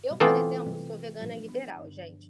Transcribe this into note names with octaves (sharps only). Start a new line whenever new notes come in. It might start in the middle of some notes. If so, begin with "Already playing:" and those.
E3 A3 B3 C4 F4